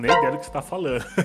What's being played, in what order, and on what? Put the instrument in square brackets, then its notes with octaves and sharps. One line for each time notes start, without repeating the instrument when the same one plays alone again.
[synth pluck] A#4 C5 F5 A#5 B5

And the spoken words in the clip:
nem ideia do que você tá falando.